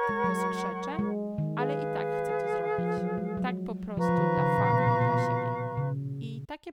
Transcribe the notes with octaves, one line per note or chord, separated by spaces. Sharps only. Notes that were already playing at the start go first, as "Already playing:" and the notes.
Already playing: A#4 C#5 F#5 C#6
G#3
F#3
G#3
D#3
G#4 B4 F5
F3
F#3
G#3
F#3
F3 B4 F5 A#5 C#6
F3
D#3
C#3
A#2
B2
A#2
B2
C#3